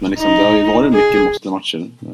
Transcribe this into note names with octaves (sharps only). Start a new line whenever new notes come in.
D#4
G#4